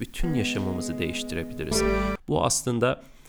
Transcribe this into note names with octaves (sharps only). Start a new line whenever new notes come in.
G#3 B3
G#1 G3 A3 D5 B5